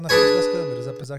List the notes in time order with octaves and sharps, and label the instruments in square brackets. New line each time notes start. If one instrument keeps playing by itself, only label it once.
[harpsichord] D4 G#4 B4 C#5 G#5